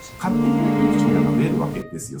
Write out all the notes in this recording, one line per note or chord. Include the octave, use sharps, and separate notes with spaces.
D3 G#3 A#3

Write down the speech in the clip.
勝手にね、いい口コミなんか増えるわけですよ。